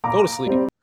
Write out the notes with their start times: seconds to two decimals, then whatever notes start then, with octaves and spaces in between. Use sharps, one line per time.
0.04 A#2 A#5 D6
0.46 G3 C4